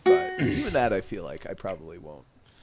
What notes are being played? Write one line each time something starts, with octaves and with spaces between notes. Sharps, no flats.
F#4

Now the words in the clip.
But even that, I feel like I probably won't